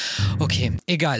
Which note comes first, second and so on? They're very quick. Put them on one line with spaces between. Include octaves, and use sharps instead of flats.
G2 B2 E2 E3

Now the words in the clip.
Okay, egal.